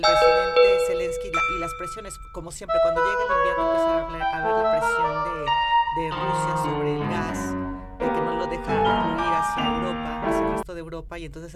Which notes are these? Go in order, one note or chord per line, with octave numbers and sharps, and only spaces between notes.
D#5 G#5 E6 G6
B4
B4
E6 D7
E5
B4
C#5
E4
G5
A3
E5
A#4
D5
A#5
D#3 F3
D3
G#2 B2
F#2
A#3 B3 G4
G2 A4 G#5
A#1 A#5 B5 F6 G7
G#5 A#5 D6 G6
D#2 D6 F7
G3 A3 E4